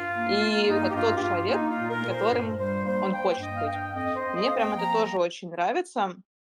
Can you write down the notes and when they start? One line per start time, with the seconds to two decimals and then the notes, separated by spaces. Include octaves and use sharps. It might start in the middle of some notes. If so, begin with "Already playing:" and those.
Already playing: G2 F4
0.12 A#3
0.40 A#3
0.66 G2 D#4
0.89 G4
0.94 G2 F4
1.17 G4
1.21 G2 F4
1.48 A#3 D#4
1.69 F4
1.76 A#2
1.90 A#4
2.03 A#2
2.10 C5
2.30 G2
2.58 G3 C5
2.85 A#3 C5
3.12 A#3 G5
3.40 G2 D#5
3.57 F5
3.67 G2 G5
3.94 F2 D#5
4.15 C5
4.21 F2
4.35 D#5
4.47 A#3 F5
4.56 G5
4.76 F3 A#5